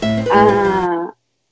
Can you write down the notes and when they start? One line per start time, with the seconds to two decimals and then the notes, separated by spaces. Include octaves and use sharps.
0.02 A2 E5
0.17 C4
0.26 B4
0.33 A2
0.48 C4 F4
0.65 F3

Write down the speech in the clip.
a,